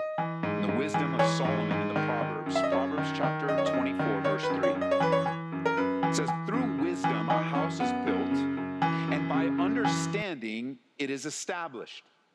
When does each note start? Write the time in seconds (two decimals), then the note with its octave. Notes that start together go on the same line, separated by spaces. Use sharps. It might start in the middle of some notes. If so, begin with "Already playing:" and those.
Already playing: D#5
0.18 E3
0.43 G#2
0.69 G#2
0.94 E3
1.19 E3 C#5
1.45 G#2
1.71 G#2
1.96 D#3
2.21 D#3
2.46 F#2
2.55 E5
2.64 D#5
2.72 F#2 C#5
2.98 D#3
3.23 D#3
3.48 F#2 D#5
3.58 C#5
3.66 D#5
3.73 F#2
3.99 D#3
4.24 D#3 C#5
4.43 B4
4.50 F#2
4.63 C#5
4.75 F#2
4.81 D#5
4.91 C#5
5.00 E3 B4
5.12 C#5
5.26 E3
5.52 F#2
5.66 A#4
5.77 F#2 B4
6.03 E3
6.28 E3
6.54 F#2
6.78 F#2
7.04 E3
7.30 E3 D#4
7.55 F#2 C#4
7.80 F#2 B3
8.07 F#2
8.31 C#3
8.57 F#2
8.82 E3
9.08 F#2
9.33 C#3
9.58 F#2
9.85 E3